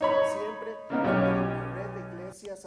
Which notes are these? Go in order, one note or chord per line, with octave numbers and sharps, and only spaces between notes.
D#4 C#5 B5
C#3 A#3 B3 D#4
B1 C#4 G4 C#5 F6